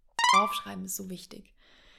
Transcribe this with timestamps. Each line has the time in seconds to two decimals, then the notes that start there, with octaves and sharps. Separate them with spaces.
0.19 A#5
0.24 B5
0.29 C6
0.34 D6